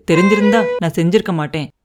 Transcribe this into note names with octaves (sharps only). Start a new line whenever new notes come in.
C5
B4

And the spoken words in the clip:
தெரிஞ்சிருந்தா நான் செஞ்சிருக்க மாட்டேன்.